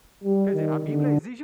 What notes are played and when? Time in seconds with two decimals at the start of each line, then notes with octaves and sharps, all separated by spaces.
0.24 G3
0.54 D#3
0.85 D3